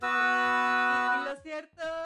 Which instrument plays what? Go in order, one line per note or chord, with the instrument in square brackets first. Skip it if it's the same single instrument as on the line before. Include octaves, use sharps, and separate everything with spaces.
[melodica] B3 F#4 B4 E6